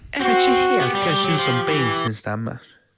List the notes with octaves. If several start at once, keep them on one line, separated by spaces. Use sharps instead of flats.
C4 F#4
B3 G4
G3
F#3
G3
F#3
F3
E3